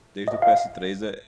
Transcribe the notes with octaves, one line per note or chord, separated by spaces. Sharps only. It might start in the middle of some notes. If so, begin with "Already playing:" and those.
D#5
F5